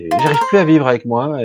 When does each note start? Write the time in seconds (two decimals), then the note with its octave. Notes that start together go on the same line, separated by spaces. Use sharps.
0.11 F4
0.19 D#4
0.26 A4
0.34 A#4
0.41 C5